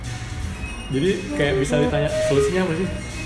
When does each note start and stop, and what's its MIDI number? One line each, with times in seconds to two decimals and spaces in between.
1.26 1.45 62
1.49 1.63 67
1.68 1.91 59
1.92 2.05 75
2.11 2.31 75
2.34 2.50 68
2.51 2.66 66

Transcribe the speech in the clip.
Jadi kayak bisa ditanya solusinya apa sih?